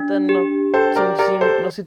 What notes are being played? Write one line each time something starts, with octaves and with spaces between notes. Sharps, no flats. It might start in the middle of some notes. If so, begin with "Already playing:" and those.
Already playing: D4
G4
A4 C5 G5
A#4 D5
G4 A#4 D5
A4 C5